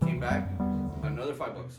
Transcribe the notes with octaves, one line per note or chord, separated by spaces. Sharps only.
C3 E3 G3
D2
F#2 G3 B3
F#2
E2 G3 B3
D3
D2
D3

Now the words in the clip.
Came back, another five bucks.